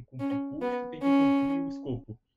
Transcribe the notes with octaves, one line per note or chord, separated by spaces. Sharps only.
C#4
B3
C#4